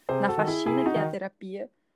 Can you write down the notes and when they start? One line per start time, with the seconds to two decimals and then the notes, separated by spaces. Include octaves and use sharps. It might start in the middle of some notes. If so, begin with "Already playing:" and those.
0.09 C3 G#4 C5
0.28 F#4 A4
0.38 D#3
0.47 E4 G#4
0.66 C3 E4 G#4
0.86 D#4 F#4
0.96 D#3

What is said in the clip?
na faxina que é a terapia,